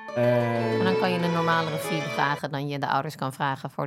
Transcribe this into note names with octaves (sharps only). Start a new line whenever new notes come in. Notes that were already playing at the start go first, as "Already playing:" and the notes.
Already playing: A3
D5
B4
B4
B2 A4
C#4
B2
B2
A2 B4
A2
A2 C#5
E3
G#4 D5
A3
B4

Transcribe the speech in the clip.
En, en, dan kan je een normalere fee vragen dan je de ouders kan vragen voor